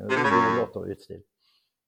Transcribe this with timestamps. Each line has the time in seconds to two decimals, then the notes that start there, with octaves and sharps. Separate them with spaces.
0.09 C3
0.16 D3
0.23 C#3
0.30 F#2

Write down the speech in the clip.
Uh, there will be a lot of it still.